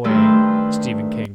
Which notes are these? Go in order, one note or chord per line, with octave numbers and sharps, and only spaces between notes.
G2 D#3 A3 B4 C5 E6